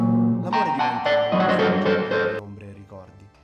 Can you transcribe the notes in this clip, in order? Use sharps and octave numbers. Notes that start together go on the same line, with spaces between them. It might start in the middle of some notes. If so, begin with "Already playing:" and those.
Already playing: A#2 F#3
G5 A#5
F#5 A5
D5 F#5
G2 F#3 D#5
F#5
C5 D#5
A4 C5
A4 C5
A4 C5